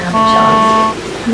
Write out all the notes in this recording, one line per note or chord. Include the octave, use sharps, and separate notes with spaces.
A3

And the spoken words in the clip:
to have a chance, who